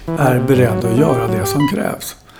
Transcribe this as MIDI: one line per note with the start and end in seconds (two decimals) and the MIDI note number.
0.08 0.16 52
0.21 0.33 50
0.38 0.49 48
0.54 0.66 43
0.69 0.80 54
0.84 0.95 54
0.97 1.08 57
1.09 1.26 67
1.28 1.42 54
1.44 1.56 67
1.60 1.70 83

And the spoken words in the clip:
är beredd att göra det som krävs.